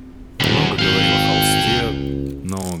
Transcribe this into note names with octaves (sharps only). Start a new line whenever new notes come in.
D#1 C#2 F#2
G#1 F5 G5
C#2